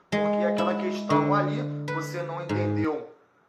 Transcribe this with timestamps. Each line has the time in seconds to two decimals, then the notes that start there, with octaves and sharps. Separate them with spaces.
0.12 G#3
0.58 E4
1.10 D3
1.88 B4
2.49 G#2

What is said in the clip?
Porque aquela questão ali você não entendeu